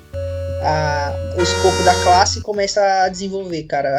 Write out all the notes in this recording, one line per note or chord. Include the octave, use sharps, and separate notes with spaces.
F2 C#5
F#3 G3 A#4